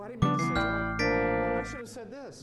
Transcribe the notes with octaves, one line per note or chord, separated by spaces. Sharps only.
C#3 F3 G3 B3 D4 D6
E3 B3 C7
A1 E4 D5 G5 F6 G6
F3 A#3 D4 A#4 A6 B6 D7